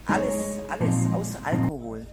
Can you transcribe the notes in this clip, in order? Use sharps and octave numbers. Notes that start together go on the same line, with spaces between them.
G#3 D#4 G#4 C#5
A#2 F3 G#3 C4 D#4
A#2 F3 G#3 C4 D#4